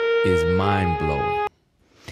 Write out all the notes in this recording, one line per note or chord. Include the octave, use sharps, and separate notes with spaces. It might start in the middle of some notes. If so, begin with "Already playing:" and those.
Already playing: A#4
G#4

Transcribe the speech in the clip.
is mind blowing.